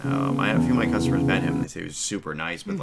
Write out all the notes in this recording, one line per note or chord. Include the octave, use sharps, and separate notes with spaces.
C#3
B3
E2
E3
C#3
B3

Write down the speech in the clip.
Um, I, a few of my customers met him. They say he was super nice, but Mm-hmm.